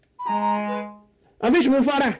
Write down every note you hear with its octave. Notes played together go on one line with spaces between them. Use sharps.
B5
G#3 A#5
A#5
B4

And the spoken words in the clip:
啊，为什么用富二代？